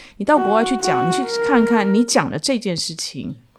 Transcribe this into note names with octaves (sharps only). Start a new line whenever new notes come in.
F#4
F#4
A#4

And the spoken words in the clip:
你到国外去讲，你去看看你讲的这件事情